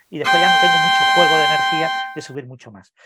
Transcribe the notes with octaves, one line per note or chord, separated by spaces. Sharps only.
G5 C6